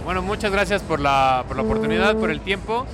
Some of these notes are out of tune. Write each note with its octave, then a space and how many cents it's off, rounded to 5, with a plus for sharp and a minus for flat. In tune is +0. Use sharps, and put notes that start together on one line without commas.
A3 -5